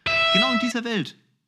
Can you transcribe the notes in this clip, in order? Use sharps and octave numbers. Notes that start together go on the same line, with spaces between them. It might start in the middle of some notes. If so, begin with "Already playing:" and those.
E5